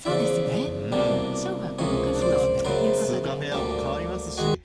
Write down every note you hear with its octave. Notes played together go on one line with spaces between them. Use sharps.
E2 C#3 F3 D5 E5
C2 B2 G3 A#3 D4
C#2 C3 F3 A#3 C#5 D#5
C5 D5
F#2 C#3 F#3 B3 A#4 C5
D2 D3 G3 A#3
D#3 G#3 F#4 G#4